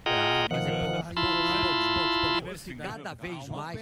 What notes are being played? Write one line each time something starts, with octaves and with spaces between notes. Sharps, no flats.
F4 G#4 D#5 F#5 G5 A#5
D#3 F3 F#5
E4 F4 A5 B5 C6